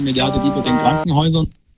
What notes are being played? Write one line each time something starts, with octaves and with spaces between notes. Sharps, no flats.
G3
D#3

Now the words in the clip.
Milliarde lieber den Krankenhäusern